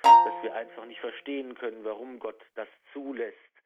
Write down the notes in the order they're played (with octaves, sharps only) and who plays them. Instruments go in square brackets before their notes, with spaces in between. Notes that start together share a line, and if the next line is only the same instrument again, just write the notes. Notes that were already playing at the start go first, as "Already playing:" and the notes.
[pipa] F3 A#5